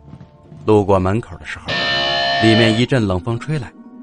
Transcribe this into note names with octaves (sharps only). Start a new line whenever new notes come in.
C#5 D#5